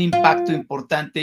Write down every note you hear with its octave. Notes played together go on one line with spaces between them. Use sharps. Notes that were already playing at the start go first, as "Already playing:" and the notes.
F4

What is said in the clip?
impacto importante